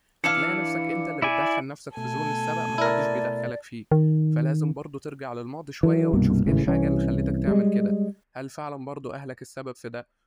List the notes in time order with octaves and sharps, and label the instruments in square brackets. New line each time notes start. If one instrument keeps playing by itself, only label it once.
[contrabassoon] E3 [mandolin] D4 E4 F5 [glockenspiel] C#7
[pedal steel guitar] E4 D5 G#5
[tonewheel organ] B2 A3 [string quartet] A4 G#5
[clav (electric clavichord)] E4 A#4 [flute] D5
[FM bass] D#3
[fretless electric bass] E3 F#3
C2 G2 B2 A#3
G#1 A2 C#3 E3
C2 C3 E3 C#4
G3 G#3